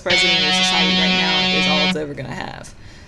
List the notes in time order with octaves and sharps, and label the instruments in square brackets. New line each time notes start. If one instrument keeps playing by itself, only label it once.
[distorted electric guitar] F#3 F#5